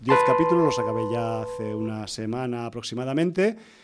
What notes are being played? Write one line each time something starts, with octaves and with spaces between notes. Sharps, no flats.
B4 A5 C6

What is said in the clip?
10 capítulos, los acabé ya hace una semana aproximadamente